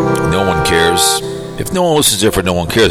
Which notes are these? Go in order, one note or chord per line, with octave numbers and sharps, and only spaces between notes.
G4 A#4 G5